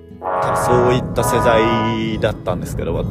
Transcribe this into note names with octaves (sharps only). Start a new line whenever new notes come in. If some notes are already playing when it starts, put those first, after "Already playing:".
F#2 E3 G#3 C#4
E2 C#3 G#3 B3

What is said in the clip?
多分そういった世代だったんですけど、